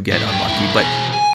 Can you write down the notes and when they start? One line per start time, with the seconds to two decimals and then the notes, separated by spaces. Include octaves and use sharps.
0.11 A2 A3
0.27 D2 G5
0.48 B1 E4
0.76 B2 G#4
1.13 G#5